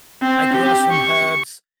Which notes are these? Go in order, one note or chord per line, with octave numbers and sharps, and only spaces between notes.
C4
G4
C#6